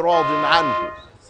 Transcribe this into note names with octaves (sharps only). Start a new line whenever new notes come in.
F4 D#5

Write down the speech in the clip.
راض عنه